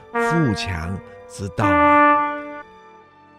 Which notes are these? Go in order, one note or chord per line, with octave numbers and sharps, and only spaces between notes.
A#3
D4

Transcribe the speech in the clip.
富强之道啊。